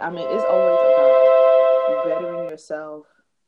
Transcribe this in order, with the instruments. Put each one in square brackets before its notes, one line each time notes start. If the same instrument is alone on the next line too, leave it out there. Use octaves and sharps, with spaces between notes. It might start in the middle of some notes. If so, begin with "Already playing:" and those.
[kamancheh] C5 E5